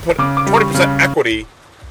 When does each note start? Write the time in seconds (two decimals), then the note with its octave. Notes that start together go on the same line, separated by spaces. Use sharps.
0.18 C#3 D6
0.37 D6
0.46 G3
0.55 C#6
0.74 C#3